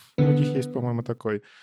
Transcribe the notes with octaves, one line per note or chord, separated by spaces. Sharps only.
D3 B3